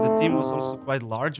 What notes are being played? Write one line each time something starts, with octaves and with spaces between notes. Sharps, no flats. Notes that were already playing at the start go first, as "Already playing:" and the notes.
Already playing: A3 C4 D#4
D#4
C3 C4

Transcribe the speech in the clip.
The team was also quite large.